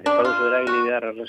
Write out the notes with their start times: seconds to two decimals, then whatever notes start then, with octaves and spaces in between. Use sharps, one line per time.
0.06 D4
0.25 F4
0.67 F#4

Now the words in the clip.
Ez baduzu eragili behar